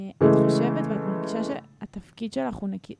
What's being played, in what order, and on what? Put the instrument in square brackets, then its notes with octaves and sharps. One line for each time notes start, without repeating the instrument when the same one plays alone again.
[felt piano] C#3 E3 G#3 A3